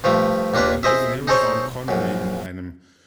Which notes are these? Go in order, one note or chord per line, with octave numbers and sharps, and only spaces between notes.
G2 F3 A3
D#2 A#3 D4 F4 B4
E4 G#4 C5 D#5 E5
D#4 G#4 A4 C5 C#5
A#1 F#2